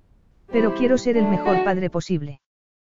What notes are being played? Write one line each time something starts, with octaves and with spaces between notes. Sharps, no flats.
G3 C4 E4 G4
F#3 A3 D4
F#4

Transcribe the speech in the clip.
Pero quiero ser el mejor padre posible.